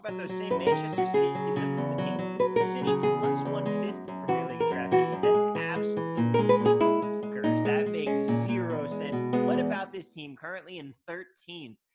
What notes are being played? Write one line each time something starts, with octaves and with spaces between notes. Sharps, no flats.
F#3
F#3
F#2 B4
A#4
D#3
F#3
F#4
C#3 G#4
F#3
C#3
E2
F#3
F#3
F#3 B4
A#4
F#3
C#3
G#4
E2 G#4
C#3
E2
G#3
F#2
F#2
E3 F#4
E3
A#4
F#2
E3 F#4
F#2
G#4
G#3
E3
G#3
E3
A#2
A#4
G#3
B4
A#2
G#4
G#3 E4
G#3
G#3
A#2 D#4
G#3
G#3
G#3 C#4
A#2
A#2
E2
G#3
B2
G#3 B3
E2